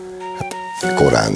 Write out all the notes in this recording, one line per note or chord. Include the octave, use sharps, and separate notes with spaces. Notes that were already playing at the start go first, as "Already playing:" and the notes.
Already playing: F#3
A#5
G5
A#5
F#3 F#5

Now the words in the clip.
Hát korán